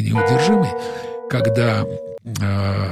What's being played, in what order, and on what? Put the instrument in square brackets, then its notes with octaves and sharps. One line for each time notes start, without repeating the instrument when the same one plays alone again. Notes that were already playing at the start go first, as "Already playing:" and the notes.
[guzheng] A#3 B3 [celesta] A5 F#6
[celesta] C#5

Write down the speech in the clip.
«Неудержимый», когда э,